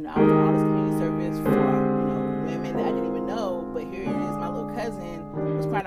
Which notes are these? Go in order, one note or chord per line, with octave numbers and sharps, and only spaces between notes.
D#3 G#3 D#4 G4 A#4
D3 G#3 C4 G4
G#3 C4 F4 A#4
D3 G#3 D4 G#4
D#3 G3 D4